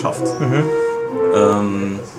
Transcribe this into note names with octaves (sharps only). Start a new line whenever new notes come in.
E4 F#4
A#4
C4 A4